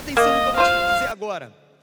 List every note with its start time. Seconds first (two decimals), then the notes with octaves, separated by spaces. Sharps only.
0.17 A#3 D#5
0.57 F4 C5 F5